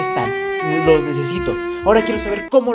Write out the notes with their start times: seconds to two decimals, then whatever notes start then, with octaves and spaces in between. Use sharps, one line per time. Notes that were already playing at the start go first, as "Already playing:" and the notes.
Already playing: F#4
0.25 G4
0.59 F#4
0.93 F4
1.96 E4